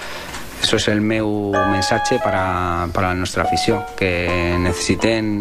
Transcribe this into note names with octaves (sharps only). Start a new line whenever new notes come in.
C#5 D#5 G#5 D6
E5
F#5
A#4
F4
F4
A4
B5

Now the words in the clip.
Això és el meu missatge per a, per a la nostra afició, que necessitem